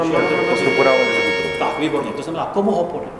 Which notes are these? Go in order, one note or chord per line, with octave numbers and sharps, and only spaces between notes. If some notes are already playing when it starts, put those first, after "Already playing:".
A#4 C#5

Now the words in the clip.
podám ale to- Pak to podám exekutorovi, Tak, výborně. To znamená, komu ho podám?